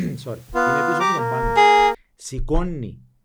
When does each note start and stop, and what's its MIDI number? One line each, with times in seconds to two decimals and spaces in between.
0.55 0.98 59
0.55 0.98 65
1.00 1.17 67
1.00 1.17 82
1.00 1.17 86
1.17 1.91 58
1.57 1.88 68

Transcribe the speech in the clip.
sorry, είμαι πίσω από τον πάγκο. Σηκώνει